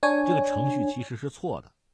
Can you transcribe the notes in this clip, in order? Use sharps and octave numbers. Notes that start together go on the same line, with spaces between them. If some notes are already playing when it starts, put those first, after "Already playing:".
D4 C#5 G#5